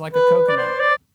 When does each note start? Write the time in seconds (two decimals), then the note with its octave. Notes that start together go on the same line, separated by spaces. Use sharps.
0.13 B4
0.48 D5
0.57 C5
0.80 D5